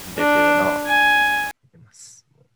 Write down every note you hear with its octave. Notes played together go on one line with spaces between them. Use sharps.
D4
G#5